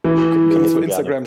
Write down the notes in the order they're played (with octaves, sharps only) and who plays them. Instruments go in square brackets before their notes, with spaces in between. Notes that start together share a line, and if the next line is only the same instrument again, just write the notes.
[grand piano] E3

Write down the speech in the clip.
Kön können uns bei Instagram gerne.